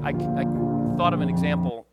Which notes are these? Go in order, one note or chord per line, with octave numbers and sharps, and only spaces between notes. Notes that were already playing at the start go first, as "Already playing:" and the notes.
Already playing: D2 A#2
A#1 F4
A#2
D4
A#2
A#1 F4
A#2
A#1
A#1
F2
F2